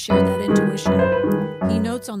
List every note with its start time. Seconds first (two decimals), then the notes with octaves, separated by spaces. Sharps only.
0.10 F#2 B4
0.48 D#3 G#3
0.86 F#2 B4
0.99 C5
1.12 B4
1.23 D#3 G#3
1.61 F#2